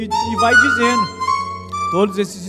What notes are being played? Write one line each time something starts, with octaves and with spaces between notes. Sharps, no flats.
A5
A#5
D#6
F#6
F6
C6
C6
C#6
D6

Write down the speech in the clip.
e vai dizendo: todos esses